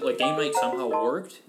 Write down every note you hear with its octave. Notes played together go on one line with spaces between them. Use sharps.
A#4
D#5 G5 D6
A4
C5 F#5 A#5
F#4
A#4 D#5 A5 C6